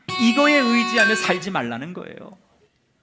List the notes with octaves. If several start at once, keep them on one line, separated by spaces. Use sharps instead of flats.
F#4
G6 D#7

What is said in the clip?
이거에 의지하며 살지 말라는 거예요.